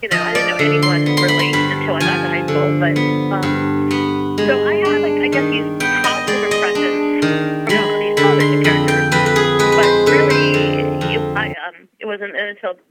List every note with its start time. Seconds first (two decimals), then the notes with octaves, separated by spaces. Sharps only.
0.11 F3 D#5
0.35 D5
0.59 D3
0.82 C6
1.06 B3
1.17 C6
1.28 B5
1.39 C6
1.53 G2 B5
2.00 F3 G#5
2.48 D3
2.96 B3
3.43 G2
3.91 B3
4.38 G#3
4.85 D4
5.32 D#3
5.80 B3 G5
6.04 D#5
6.27 G#3 D5
6.51 D#5
6.75 D4
7.22 D#3
7.69 G#3 B5
8.17 D3 B5
8.40 C6
8.64 F2 B5
8.88 G5
9.12 F2 B4
9.26 B4
9.36 G#4
9.59 G#3 B4
9.72 B4
9.83 C5
10.06 D3 B4
10.30 C5
10.54 F2
11.01 F2